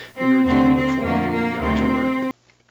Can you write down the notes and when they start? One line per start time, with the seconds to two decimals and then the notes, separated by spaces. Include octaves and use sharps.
0.18 C4
0.46 D#2 D3 A3 C4
0.75 C4
1.03 F2 D3 A3 A#3
1.33 A#3
1.60 D2 C3 D#3 C4